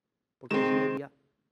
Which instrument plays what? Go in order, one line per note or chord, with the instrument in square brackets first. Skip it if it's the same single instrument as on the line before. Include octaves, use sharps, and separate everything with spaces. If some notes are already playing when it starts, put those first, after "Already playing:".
[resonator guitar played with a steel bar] D#3 C4 [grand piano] G#3 E7